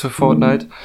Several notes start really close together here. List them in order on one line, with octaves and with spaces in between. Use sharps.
D#3 A3 A#3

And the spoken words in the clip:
für Fortnite.